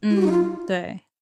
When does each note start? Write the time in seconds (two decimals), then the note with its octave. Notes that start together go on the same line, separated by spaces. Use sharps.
0.10 E4
0.15 G4
0.21 F#4
0.26 D#4
0.31 F4